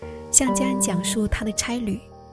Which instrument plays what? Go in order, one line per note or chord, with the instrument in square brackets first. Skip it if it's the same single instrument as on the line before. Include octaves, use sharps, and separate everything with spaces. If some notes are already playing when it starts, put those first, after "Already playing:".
[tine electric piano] G3 B5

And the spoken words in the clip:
向家人讲述他的差旅，